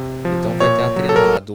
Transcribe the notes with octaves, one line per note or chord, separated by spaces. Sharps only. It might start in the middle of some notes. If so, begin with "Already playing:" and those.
Already playing: C3
F3
A#2 C#5
F#3
A4
A#4